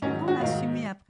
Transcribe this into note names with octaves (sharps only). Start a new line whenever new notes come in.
G#2 D#3 F#3 C#4
F#4
G#2 D#3 F#3 F5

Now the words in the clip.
qu'on a assumé à